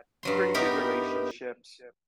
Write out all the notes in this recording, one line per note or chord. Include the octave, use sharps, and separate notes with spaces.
G2 F#3 C6
B3 D#4 E4 G4 A#4